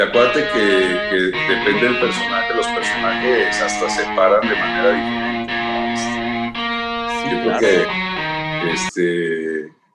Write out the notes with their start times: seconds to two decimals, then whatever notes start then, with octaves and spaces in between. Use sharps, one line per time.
0.14 G#3
1.34 D#3
1.48 A#2
1.61 C#3
1.74 D#3
1.88 G#3
2.02 F#3
2.15 A#3
2.28 A#3
2.81 G#2
2.95 A#2
3.08 A#2
3.21 A#2
3.36 G#2
4.43 A#2
4.52 G#2
4.62 A#2
5.48 A#2
6.55 A#3
7.63 G#3
7.89 F#3
8.17 D#3
8.70 F#3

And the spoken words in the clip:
acuérdate que, que depende del personaje, los personajes hasta se paran de manera diferente, ¿no? Este, sí, claro. este,